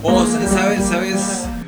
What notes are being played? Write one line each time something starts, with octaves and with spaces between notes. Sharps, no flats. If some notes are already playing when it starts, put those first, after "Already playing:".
G#3 A#3
G3
G3
G3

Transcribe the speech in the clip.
O, sa- ¿sabes? ¿Sabes?